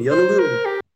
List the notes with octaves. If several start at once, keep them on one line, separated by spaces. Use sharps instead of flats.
C5
A#4
G4